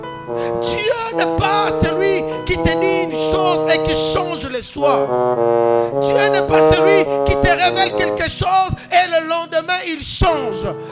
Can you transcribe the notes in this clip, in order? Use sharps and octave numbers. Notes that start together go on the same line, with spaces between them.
A#2
E3
D#3
E3
D#3
C#3
B2
A#2
C#3
D#3
D#3
C#3
A#2
G#2